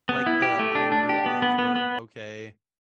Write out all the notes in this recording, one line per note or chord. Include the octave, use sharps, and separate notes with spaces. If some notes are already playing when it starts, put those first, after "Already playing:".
B3
E4
G4
A3
D4
D4
G4
B3
B3
B3
B3